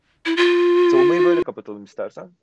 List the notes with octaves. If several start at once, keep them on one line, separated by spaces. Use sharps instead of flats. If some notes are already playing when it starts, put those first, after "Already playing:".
E4
F4